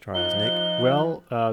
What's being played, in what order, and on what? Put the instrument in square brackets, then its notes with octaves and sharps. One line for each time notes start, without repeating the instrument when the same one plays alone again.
[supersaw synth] F3 F#6 [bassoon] D#4 [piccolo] G7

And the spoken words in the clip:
trials, Nick? Well, uh,